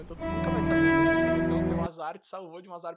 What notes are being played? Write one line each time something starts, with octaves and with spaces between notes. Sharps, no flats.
E2 D3 F#3 E4
E4
E2 B2 F#3